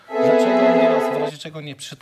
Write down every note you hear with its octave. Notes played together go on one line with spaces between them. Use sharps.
B3 C4 G#4 A4 E5